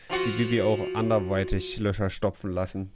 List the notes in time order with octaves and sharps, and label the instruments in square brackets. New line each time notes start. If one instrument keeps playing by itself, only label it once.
[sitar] F3 F4 F#4